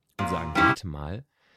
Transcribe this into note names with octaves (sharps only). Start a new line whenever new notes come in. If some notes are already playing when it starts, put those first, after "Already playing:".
A#2
G3 C#4 E4 G4